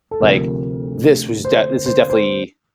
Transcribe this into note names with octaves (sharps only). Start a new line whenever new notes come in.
A4
D2 C3 F3 A3 A#4
C5
C5
C5